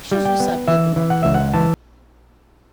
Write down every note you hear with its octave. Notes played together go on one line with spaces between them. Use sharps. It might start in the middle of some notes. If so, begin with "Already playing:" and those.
G3
G5
B3
E3 E5
E3
F#5
C#2 E5
F#5
E3 A5